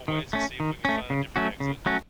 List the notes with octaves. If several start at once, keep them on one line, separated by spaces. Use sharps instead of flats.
D#3
A3 C#4
D#3
A3 C#4
C#3
F#3 A3 C#4 F#4
C#3
F#3 A3 C#4 F#4